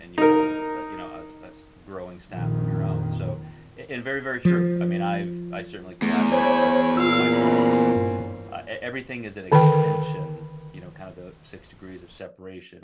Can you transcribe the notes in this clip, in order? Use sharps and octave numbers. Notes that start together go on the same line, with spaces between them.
D#4 A#4
A#1 F2 D#3
F3
E2 A3
C5 C#5 G#5 B5 C#6
A#2 F4 F5 E6
C4 C#4 A#5 B5
G2
D3 D#3 A#4 B4 G5